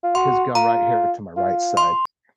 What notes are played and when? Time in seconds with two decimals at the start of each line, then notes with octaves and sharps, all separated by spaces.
0.03 F4
0.15 F#4 C6
0.55 F4 A#5
1.36 F4
1.77 C6